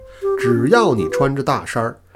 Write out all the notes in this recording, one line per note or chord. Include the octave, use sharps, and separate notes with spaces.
G4
G4
C#4
F4
G4
B4